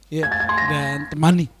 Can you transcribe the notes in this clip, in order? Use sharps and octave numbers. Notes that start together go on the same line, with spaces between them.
G#6
A6
G#6
C6
A#6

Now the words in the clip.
ya, dan temani